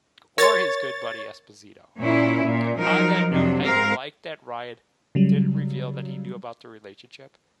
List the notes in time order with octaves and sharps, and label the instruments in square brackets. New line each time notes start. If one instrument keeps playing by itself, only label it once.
[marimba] A#4 C6 [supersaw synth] C#5 A6
[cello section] A#2 C#4 E4
A#2
F3 F#3 D#4 A#4
F2 C3 F#3 D4
G#2 C4 A#4 F5
[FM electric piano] C#3 F#3 G3